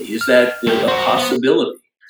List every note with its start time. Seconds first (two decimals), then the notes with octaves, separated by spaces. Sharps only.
0.21 F6
0.67 A3 G4
0.88 F#4 A#4 C5
1.17 B3